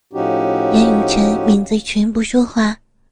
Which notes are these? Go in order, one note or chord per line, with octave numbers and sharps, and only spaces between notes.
A2 F3 C#4 D#4 F#4 G4